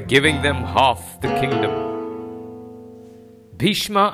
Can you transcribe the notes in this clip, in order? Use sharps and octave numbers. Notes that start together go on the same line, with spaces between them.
F2 C3 B3 C4 F5 A5
C#3 A#3 B3
A2 A3 B3